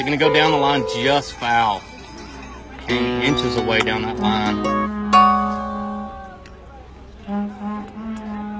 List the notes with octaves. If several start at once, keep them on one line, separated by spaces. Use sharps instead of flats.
A4 B4 C5 B5
B2
D6
F#5
D#4
C#5
C#5 D5 F#5 D#6